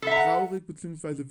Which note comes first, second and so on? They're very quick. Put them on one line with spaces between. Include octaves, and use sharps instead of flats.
A4 E5 A#5 F#5